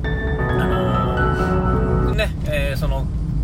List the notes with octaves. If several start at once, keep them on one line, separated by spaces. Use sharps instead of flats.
A3 A6
A3
A6
B2
G#6
F#3
B2 E6
B2
E6
B2
F#6
A3
F#3 E6
B2
A3
B2